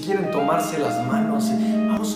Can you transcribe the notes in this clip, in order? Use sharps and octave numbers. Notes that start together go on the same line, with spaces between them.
G5
D#5
F5
F5
A3
D#5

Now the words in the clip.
quieren tomarse las manos, y vamos